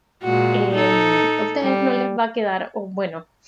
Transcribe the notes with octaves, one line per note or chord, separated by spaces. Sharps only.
A#2 G#3 F#4
D#4 A4
G3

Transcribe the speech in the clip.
Em, a ustedes no les va a quedar, o bueno,